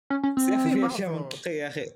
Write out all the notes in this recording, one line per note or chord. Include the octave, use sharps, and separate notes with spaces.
C#4
C#4
C4